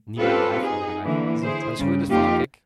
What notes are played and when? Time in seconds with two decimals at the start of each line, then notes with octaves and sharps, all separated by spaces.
0.18 C4 C#4 F4 G4 A4 B4
0.62 D#4 G#4
1.04 D3 E3 A#3
1.43 E4 G#4 C5
1.77 G2 C#3 G3
2.10 F2 A#3 D#4 F4 G4